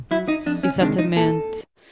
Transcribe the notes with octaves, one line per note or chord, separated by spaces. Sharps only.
F#3 E4
D#4
F2 D4
C#4
C3 D#3 G#3 D4
D#4
A#2 A4